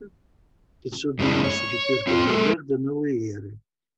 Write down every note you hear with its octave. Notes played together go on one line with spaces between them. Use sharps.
F#2 G#3 C4 D4 E4
C#5
C4 F4 C5 G5
G#3 G#4 A4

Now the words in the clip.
610-594 годах до новой эры,